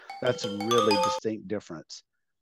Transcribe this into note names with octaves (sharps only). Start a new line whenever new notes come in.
G5
B4
B4
G5
D6
C5 D#6
C5 A5
D#6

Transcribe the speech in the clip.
That's a really distinct difference.